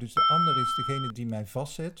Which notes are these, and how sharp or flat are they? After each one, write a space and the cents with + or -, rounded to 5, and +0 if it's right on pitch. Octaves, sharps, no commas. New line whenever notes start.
E6 +15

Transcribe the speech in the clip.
Dus de ander is degene die mij vastzet.